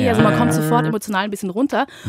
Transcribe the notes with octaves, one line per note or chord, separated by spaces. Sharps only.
D#3